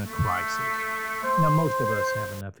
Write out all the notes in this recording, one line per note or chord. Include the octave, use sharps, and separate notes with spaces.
A3
C5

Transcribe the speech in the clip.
a crisis. Now, most of us have enough